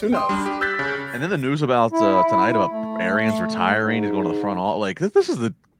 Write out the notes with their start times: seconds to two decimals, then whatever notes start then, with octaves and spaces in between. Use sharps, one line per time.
0.12 G5 C6 D#6
0.29 G3 D4
0.46 G4
0.61 E6 F#6 G6 A6 B6
0.79 C#3
1.92 E4
2.71 A3
3.81 G#2